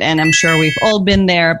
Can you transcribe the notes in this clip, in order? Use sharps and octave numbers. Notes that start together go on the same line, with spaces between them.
B6
E7
G#6
C#7
G7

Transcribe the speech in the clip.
And I'm sure we've all been there.